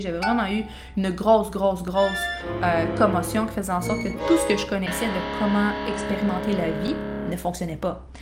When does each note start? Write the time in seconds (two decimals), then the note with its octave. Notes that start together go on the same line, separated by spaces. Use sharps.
0.22 F#5 G5 A5 F#6
1.97 D5 F5 A6
2.45 G1 G#2 C#3 E3 F3
3.79 A#1 A#2 D#3 C#7
4.15 D#4 G#4 B4 C#5
4.87 G#2 C#3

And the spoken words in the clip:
J'avais vraiment eu une grosse, grosse, grosse euh, commotion qui faisait en sorte que tout ce que je connaissais de comment expérimenter la vie ne fonctionnait pas.